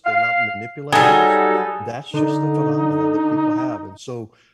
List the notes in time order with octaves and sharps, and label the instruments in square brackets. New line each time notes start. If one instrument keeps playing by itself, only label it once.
[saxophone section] F5
[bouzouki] F#3 G3 [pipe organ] D#4 A4 [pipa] G#4
[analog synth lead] D3 [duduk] D#4